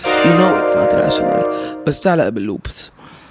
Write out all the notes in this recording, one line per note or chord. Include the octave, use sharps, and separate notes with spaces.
D#4 F#4 A#4 C5 D5 F5